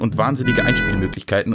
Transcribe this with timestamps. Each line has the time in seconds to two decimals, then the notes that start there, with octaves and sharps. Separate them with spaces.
0.10 A1 D#3
0.45 E1 B4